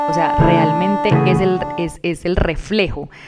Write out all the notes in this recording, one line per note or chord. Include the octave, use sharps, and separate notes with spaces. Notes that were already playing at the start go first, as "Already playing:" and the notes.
Already playing: D4
C#3 E3 A3 E4 G#4
C#3 E3 A3 E4 F#4 G#4
F#4
D4